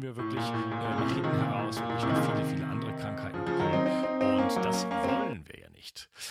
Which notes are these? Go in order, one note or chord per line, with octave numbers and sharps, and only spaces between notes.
A2
A#2
A2
A#2
A#2
C#3
A2 C3
C#3 F3
C3 D#3
A#2
A2
A#2
A#2
A2 C3
D#3
A#2 C#3
C3 D#3
C#3 F3
C#3 F3
D#3 F#3
C4 D#4
C4 D#4
C4 D#4
C4 D#4
A#3 C#4
F#3 A#3
A#3 C#4
A#3 C#4
C4
A#3 C#4